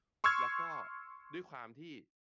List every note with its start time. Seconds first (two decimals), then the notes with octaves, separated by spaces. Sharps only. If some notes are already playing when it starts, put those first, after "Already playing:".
0.24 C6 C#6 E6 F6 G#6